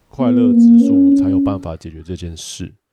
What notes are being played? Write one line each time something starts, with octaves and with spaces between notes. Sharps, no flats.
B3
A#3
C#4
C#4